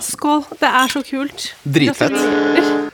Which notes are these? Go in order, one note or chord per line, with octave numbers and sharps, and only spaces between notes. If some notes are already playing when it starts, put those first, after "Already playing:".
D3 G#3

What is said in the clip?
Skål. Det er så kult. Dritfett. Gratulerer.